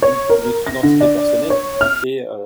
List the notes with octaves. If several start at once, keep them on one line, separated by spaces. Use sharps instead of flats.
C#5
A#4
A#6
D3
D4
C#5
F6